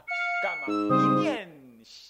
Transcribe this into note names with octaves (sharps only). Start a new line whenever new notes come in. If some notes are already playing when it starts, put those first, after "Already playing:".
F5 F6 C#7
G#2 E6
C#3 G3 C4 C5 D#6